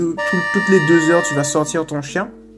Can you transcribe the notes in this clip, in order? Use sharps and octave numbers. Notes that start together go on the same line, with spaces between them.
D5 A#5